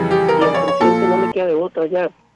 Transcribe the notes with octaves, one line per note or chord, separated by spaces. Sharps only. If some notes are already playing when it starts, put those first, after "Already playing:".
Already playing: F2 C#3 E3 G3
G4
A#4
D5
C#5
C#5
A#2 F3 A4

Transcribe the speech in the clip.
Y al presidente no le queda de otra ya